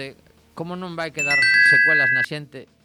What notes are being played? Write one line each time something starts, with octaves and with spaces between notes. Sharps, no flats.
E7
B6
G6
G#6
G#6